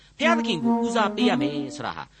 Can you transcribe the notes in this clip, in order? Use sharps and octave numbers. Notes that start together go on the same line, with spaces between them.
A#3
A#3
A#3
G#3
B3
D4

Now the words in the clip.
ဘုရားသခင်ကိုဦးစားပေးရမယ်ဆိုတာဟာ